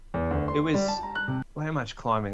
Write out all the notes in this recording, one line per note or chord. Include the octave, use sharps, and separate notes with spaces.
E2
D2
C6
G3
A5
A#5
F#6
C3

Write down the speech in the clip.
It was how much climbing?